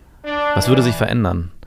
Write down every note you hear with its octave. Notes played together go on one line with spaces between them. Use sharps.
D4
E3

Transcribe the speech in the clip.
Was würde sich verändern?